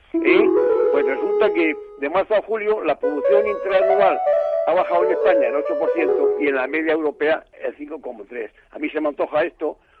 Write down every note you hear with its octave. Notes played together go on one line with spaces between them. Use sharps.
E4
F#4
G#4
B4
A4
G#4
B4
C#5
C#5
D5
E5
F#5
D5
E5
D5
A4
B4
C#5
D5
B4
F#4
G#4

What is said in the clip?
¿eh? pues resulta que de marzo a julio la producción interanual ha bajado en España el 8% y en la media europea el 5,3%. A mí se me antoja esto,